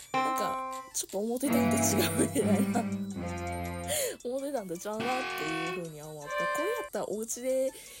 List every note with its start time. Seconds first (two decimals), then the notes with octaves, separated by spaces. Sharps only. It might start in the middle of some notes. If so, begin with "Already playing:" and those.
0.14 C4
1.46 G2 C#3 E3 A#3
2.39 G#2 G3
3.15 F2 F3
5.01 F#4 G5
6.24 C5 D5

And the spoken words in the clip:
なんか、ちょっと思ってたんと違うみたいな思ってたんと違うなっていう風には思った。これやったらお家で